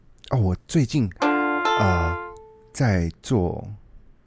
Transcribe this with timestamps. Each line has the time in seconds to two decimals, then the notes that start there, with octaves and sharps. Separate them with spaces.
1.22 D3 D4 F4
1.65 A4